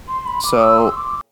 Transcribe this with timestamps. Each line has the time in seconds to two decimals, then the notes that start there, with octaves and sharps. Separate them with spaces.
0.08 C6
0.26 B5
0.44 D6
0.61 E6
0.78 C6
0.97 D6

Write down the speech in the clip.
so